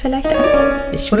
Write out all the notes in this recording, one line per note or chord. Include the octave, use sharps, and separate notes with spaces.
D#4
C#5
D5
C#4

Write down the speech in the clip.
vielleicht an. Ich Oder?